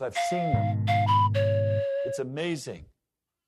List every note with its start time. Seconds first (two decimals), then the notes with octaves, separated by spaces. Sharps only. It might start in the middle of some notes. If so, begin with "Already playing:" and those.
0.16 F5
0.53 G#2 B2 D#3
0.88 F5
1.07 B5
1.34 C#5